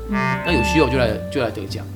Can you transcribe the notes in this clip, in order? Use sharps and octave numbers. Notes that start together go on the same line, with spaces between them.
C3
A5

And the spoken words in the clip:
嗯，那有需要就来就来得奖。